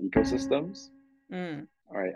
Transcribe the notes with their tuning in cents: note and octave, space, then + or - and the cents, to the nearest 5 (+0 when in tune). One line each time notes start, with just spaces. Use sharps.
C#4 -35